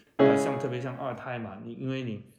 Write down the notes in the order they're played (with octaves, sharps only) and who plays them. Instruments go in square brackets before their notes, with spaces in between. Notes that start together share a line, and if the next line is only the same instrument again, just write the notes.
[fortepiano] C#3 G#3 C#4 E4 G#4